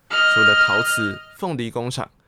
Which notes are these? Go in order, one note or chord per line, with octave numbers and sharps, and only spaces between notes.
D#5 F6